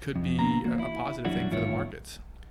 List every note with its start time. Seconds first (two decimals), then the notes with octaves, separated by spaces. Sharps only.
0.16 F2
0.39 D3 A#3 A#5
0.65 E2 A#3 F#4
0.79 E4
1.25 F#2 E3 G3 D4 E4 F#4
1.50 E2 G#2 D#3 E4 F4 C#5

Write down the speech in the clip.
could be a, a positive thing for the markets?